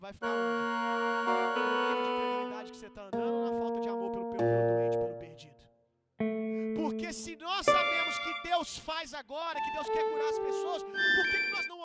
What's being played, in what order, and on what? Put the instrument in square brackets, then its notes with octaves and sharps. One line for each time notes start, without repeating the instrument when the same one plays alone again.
[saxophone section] A#3 [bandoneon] A#4 C#5 F#6
[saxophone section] A#3 F#4 D5
B3 A4
[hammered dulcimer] A#3
A#2
[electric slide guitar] A3
[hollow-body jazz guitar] D5 [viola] F5 D6
[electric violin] A5
A4
G4
G6 A6
D7